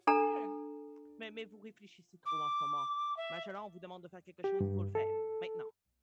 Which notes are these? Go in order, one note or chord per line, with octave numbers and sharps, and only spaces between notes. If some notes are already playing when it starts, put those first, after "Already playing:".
D4 A4 A#5
D6
E5
G4
G2
A4